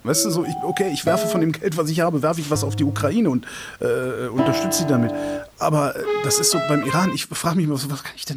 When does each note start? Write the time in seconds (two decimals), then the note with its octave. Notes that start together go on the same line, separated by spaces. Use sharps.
0.12 E4 C#5
0.43 F#5 G5
1.07 A3 G#4 E5
2.55 G#2
4.37 G2 D3 E4
6.05 G#4
6.50 E5
6.83 C5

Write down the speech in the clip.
Weißt du, so, ich, okay, ich werfe von dem Geld, was ich habe, werfe ich was auf die Ukraine und äh, unterstütze sie damit. Aber äh, das ist so beim Iran, ich frage mich immer, was kann ich denn